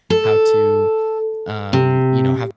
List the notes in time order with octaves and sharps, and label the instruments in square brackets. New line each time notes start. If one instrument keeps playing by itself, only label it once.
[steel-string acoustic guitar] A4
C3